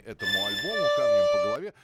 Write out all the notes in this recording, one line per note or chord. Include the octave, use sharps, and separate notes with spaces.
A6
D5